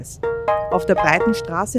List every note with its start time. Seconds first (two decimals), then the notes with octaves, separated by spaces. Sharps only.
0.23 A#4
0.48 D#5 G#5 C6
0.72 A#4
0.96 D#5 G#5 C6
1.20 A#4